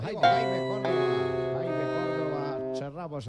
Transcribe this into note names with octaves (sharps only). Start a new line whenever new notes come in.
C3 C4 F#4 F5 B5
E3 F#4 G#4
D#4